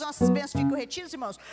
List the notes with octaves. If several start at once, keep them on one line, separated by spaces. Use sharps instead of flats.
F#3 B3 F#4
C#3